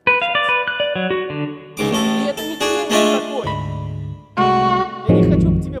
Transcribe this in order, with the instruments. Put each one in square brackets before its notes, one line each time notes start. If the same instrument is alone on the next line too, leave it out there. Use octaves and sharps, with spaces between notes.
[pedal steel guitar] B4
F5
D5
B4
F#6
D5
F#3
F#4
D3
[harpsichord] C#2 G#2 D6
A1 A2 A4
A4
D4 F#4 G#4
G#3 A3 D4 F4 D#5 E5
[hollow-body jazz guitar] D2 G#2 B5
[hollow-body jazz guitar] C2 G#3 A3 [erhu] F#4
[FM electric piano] A1 F2 D#3 F3 F#3 G#3